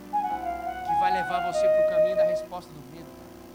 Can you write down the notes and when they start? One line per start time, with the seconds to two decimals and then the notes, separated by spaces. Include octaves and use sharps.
0.12 G#5
0.22 F#5
0.44 F5
0.65 F#5
0.87 G#5
1.09 F#5
1.31 F5
1.53 D#5